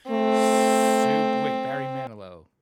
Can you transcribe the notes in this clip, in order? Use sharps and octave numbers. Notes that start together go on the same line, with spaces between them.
A3 C4